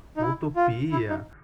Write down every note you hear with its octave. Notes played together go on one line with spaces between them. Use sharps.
D#4
E4
F4
E4
D#4